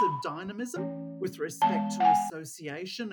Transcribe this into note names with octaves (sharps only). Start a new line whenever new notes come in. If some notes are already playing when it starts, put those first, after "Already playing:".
Already playing: B5
E3 A3 C#4
E3 G#3 B3 A5
F#5
G#5